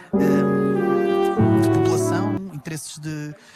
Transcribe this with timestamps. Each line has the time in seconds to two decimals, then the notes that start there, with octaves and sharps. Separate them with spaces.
0.13 G3 A#3 C#4 F#4 G#4
0.75 F4 G4
1.36 A2 F#3 A3 E4 F#4
1.98 D4 E4